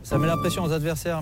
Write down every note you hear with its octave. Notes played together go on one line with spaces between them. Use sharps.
D2 G#2 D3 E3 G#3 C#4 C5 D6